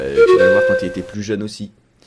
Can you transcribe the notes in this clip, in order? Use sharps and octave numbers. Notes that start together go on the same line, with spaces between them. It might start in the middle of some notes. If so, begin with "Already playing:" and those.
A#4
F#4
C5